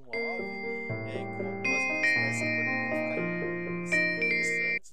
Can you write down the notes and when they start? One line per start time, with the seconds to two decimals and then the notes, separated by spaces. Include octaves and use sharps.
0.13 A#3 C7
0.39 G3
0.64 A#3
0.89 A2
1.15 G3
1.39 G3
1.64 C4 C7 D#7
1.90 D#4
2.03 A#6 D7
2.16 A#2
2.41 D#4
2.66 C4
2.91 D#4
3.17 F3
3.42 F3
3.67 F3
3.92 D#4 A#6 D7
4.17 A#3 D7
4.31 C7
4.42 A#3